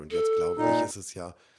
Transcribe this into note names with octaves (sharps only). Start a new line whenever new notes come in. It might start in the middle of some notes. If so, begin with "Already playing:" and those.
A4
A#2 D#4